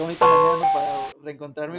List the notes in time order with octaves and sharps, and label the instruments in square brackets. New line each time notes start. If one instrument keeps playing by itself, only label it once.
[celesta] B4 A5 C6 C#6
G5